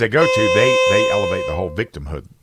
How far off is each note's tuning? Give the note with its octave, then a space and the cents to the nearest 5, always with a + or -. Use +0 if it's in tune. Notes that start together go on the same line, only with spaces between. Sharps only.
C5 -20